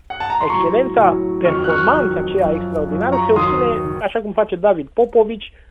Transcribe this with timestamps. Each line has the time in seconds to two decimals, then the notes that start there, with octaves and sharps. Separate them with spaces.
0.10 F#5
0.20 A5
0.30 A#5
0.40 C6
0.49 A2 F#3 A#5 C#6
0.98 A2 F#3
1.45 F2 D#3 F#3 C#6 F6
1.64 F#6
1.69 C#6 F6
1.93 F2 D#3 F#3
2.41 F#2 F3
2.88 F#2 F3
3.12 A#5 C#6
3.36 D#2 D#3 F#3 C6 D#6
3.85 D#3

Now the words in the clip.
excelența, performanța aceea extraordinară se obține, așa cum face David Popovici,